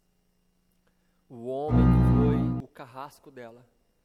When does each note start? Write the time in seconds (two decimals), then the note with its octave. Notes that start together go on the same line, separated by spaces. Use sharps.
1.68 B1 F3